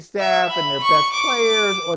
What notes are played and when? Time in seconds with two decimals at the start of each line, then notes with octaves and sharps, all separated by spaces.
0.19 E5
0.51 B5
0.82 C#6
1.13 D6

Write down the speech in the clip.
staff and their best players, or